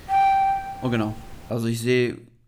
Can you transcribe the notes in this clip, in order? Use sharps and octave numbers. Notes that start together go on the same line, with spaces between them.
G5